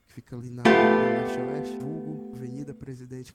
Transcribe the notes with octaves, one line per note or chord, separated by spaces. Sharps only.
A3 B3 F4 G4